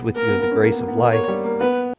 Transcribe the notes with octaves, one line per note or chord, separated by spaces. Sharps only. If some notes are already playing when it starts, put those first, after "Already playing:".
Already playing: B3
A#3 A#4
B3
B3
C#4
A#3
B3
A#3
B3
A#3
A#3 C#5
G3
A#3
B3 B4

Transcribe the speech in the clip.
with you of the grace of life,